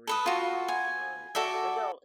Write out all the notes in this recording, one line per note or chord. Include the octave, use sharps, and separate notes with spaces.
A4 B4 D#6
F4 F#4
G#5
F#4 A4 D5 E5